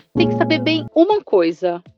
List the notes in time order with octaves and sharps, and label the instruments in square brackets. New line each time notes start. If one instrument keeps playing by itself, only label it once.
[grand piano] A#2 G#3 C#4 G#4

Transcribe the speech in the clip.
tem que saber bem uma coisa.